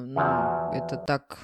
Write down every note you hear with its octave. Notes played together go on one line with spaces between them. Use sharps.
E2 F3 F#3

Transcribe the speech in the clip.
ну, это так...